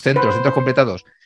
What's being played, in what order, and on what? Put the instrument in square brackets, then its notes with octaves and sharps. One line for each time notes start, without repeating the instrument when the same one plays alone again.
[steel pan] B4 [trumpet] C5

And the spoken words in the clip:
centros, centros completados,